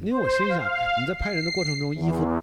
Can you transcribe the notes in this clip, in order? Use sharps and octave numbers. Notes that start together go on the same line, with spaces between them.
C5
F5
C7
E2